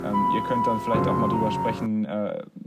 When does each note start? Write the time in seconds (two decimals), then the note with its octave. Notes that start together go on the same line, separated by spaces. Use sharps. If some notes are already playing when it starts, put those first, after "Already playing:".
Already playing: C#2 C3 F3
0.13 B5
0.93 G1 F2 C#3 F#3 C6
1.34 A#5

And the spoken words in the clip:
ähm, ihr könnt dann vielleicht auch mal drüber sprechen, äh,